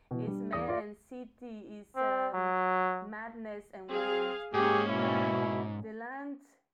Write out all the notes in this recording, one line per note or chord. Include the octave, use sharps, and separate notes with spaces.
B2 E3
G3 D4
E2 D5 D#6 A#6
F4 D5 E5
C4
F#3
C4 G#4 F5
G#2 A#3 C#4 G4 G#4
B2 E4